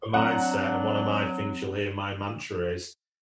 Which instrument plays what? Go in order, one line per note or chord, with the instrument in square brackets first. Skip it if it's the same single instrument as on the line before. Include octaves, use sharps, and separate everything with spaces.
[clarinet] F#3 [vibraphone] C4 [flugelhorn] D4 [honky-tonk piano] F#5 A#5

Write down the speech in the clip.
mindset, and one of my things you'll hear my mantra is